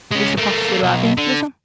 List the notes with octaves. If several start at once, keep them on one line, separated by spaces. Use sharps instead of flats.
G#3 C#4
A3 A#3
B1
D3